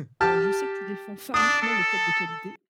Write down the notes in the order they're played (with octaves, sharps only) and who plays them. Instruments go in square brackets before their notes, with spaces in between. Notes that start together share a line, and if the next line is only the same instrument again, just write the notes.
[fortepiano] G4 A5 F6
[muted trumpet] D4 [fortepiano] D#6
[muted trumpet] A4